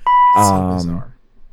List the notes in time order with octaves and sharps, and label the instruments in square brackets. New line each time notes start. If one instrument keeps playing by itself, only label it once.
[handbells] B5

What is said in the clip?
So Um, bizarre.